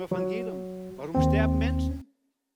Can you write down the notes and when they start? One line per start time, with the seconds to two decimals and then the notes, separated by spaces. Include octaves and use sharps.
0.11 F#3
1.15 D#2 C4